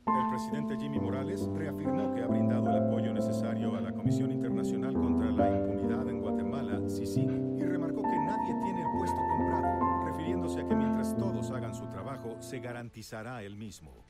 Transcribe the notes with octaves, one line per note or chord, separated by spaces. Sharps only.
A3 A5 C6
A3
G2
G2
C4
A2
F5
A2 C5 E5
A2 C5 E5
A#3
C3
G3
E2
G2 D5 F5
A#3
A#3
G2
C3
D4
A#3 A5
A#5
A5
A#5
A#3 A5
A#5
A5
A#5
F2 A5
A#5
A5
A#5
F2 A5
A#5
F5 A5
F2 A5 C6
F2
A3
A#2